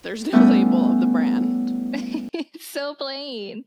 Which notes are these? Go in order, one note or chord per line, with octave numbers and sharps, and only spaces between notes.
G3 A3 B3 C#4 E4